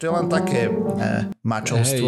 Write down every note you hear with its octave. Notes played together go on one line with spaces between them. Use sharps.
F#3
F3
G3
F#3
A#3
A3
G#3
G3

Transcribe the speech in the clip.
To je len také eh, mačovstvo.